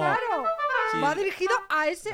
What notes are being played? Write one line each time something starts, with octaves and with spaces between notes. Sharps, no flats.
F4
A4
A4
E5
D5
C5
B4
A4
G4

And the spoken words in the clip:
Claro. Sí. Va dirigido a ese.